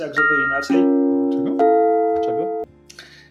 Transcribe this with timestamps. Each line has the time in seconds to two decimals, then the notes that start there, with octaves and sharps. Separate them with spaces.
0.17 D#6 F6 A#6
0.70 C#4 F4 A#4
1.59 E4 A4 F5